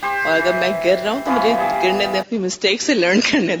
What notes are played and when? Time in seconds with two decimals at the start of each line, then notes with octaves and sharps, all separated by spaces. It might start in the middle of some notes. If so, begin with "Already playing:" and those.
0.02 G4 C5
0.39 E3
1.26 E3 F3 B3 C#4
1.57 G3 G#4